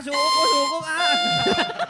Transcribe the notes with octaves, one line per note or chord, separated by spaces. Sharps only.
C6
F5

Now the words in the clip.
suku suku ah.